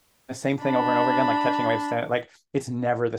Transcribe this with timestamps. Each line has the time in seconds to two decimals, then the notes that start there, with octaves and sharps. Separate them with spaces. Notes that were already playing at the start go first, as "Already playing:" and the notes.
0.64 D4 B5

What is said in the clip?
the same thing over and over again, like catching a wave, like it's never the